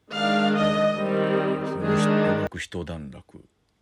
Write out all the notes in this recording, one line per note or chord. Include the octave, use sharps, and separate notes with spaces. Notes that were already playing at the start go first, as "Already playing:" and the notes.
D#3 G#3 D4 F5
D#5
D#3 G3 C4
D#3 G#3 D4 G#4